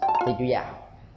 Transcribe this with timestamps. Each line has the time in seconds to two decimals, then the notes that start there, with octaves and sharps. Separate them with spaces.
0.02 G5
0.08 A5
0.15 A#5
0.21 F4
0.27 F5